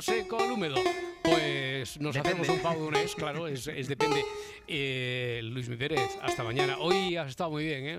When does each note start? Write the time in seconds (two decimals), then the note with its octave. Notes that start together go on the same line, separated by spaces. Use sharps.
0.08 F#4
0.39 G4
0.76 F#4
0.86 F4
1.25 E4
1.32 F4
2.25 F4
2.49 F#4
2.95 G#4
4.00 A4
4.11 G#4
5.97 G4
6.28 F4
6.59 F#4
6.91 G4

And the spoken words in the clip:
seco, el húmedo. Pues nos Depende. hacemos un pau de un es, claro, es, es depende. Eh, Luis Mi Pérez, hasta mañana. Hoy has estado muy bien, ¿eh?